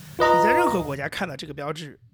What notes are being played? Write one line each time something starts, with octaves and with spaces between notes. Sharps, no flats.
F4 B4 D#5 A#5